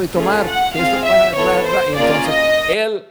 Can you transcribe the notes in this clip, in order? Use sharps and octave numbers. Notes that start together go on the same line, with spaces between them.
A3 C#4 F4 G#4
F#5
C4 F4 G#4 F5
E5
B3 E4 A4 C#5
C5
A#3 C#4 F4 G#4 D5
D#5